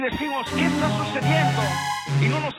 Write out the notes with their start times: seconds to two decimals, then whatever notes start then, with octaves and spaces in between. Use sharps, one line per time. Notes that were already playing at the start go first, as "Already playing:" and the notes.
0.12 A#5
0.45 F2 C3 D4 B6
0.81 G#2 G#3
1.21 F2 C#3 F#5 A5
1.60 G#5 B5 C6 G#6
2.06 D#2 C#3